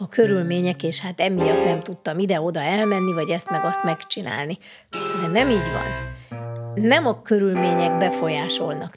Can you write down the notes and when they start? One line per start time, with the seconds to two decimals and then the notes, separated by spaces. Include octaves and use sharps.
0.23 C#3 A6
1.37 E2 F3 G3 C#4 G#4 A5
2.83 D6
3.47 G4
4.94 F3 G3 G#3 E6
5.39 B1 C3 C4 E4 C5
6.31 A#2
7.54 C4 D4 G4 B4 E5 G5